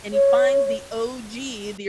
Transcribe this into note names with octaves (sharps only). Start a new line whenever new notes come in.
C#5